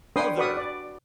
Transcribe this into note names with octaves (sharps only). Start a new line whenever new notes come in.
D4 B4 C#5 G5 C6 D#6
F#4 B4 D5 B5 C#6 D#6
D5